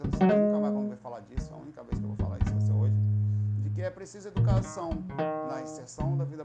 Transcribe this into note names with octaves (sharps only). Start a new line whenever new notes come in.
C#3
D#3
F#3
G#3
D#3
G#2
F#2
F#2
G#2
A#2
G#3
F#3
D#3
F#3
C#3
D#3
C#3